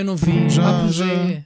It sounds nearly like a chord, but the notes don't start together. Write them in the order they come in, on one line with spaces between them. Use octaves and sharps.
E3 F3 D3 A3